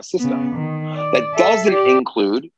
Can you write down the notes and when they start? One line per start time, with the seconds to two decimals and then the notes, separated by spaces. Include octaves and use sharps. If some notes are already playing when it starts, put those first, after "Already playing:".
0.19 C#3 B3
0.56 D#3
0.95 D5
1.33 A4 E5
1.68 G4 D5